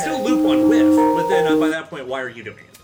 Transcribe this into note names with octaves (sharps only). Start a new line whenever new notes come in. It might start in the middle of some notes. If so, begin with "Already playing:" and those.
Already playing: G5
C5
D#4
C5
D#4
C5
A#4 A#5
A#4
A#4 G5
D#4